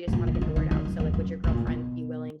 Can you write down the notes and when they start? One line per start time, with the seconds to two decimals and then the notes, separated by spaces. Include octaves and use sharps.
0.08 G#2
0.13 A#2
0.27 D#3
0.35 C#3
0.41 D#3
0.56 D#3
0.71 D#3
0.85 F#2
1.00 E2
1.14 F#2
1.44 G#2
1.47 A#2
1.67 B2